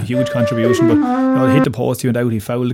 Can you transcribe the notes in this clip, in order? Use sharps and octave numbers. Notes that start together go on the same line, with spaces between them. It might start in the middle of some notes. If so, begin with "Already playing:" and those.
D5
D5
F#4
E4
D4
B3
C4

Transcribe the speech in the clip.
huge contribution, but, you know, it hit the post, he went out, he fouled the